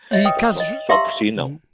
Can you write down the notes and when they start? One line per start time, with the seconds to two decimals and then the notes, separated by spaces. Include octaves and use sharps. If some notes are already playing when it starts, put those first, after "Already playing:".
0.11 C#5 D#5 E5
0.25 B4 G5 D#6
0.60 D#5
0.89 G4 E5 F5 A#5 C6 E6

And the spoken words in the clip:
E casos... Só, só por si não.